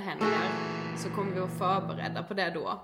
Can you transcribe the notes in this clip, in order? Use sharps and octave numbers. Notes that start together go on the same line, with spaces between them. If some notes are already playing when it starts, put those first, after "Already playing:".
A#2 E3 A3 F#4 G#4